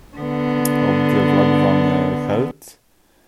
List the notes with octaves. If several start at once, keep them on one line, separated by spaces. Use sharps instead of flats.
D3 B3